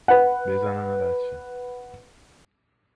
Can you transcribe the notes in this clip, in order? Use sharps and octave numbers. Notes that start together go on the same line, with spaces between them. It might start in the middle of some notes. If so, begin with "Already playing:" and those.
B4 F#5